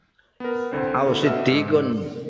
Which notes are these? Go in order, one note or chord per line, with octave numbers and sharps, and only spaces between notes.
B3 A#4
C2 D3 C4 C5
B2 D3 E4
B2 D#5 E5 E6
G#2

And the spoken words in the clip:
Au siddiqun